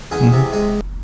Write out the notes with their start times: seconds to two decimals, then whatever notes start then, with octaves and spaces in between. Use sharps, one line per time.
0.11 E2 G#4
0.32 C3
0.53 G#3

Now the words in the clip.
Mhm.